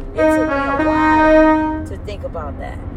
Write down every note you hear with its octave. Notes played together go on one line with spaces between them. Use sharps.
D#4
C#4
D#4